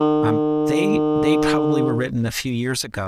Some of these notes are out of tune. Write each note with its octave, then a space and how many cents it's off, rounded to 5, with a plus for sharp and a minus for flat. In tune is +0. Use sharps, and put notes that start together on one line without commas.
D#3 -40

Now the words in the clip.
Um, they they probably were written a few years ago.